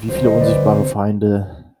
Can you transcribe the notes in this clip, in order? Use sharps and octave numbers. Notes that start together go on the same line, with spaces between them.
D2 C5
D2 C5 D#5
D2 B4 D5
D2
C3 C5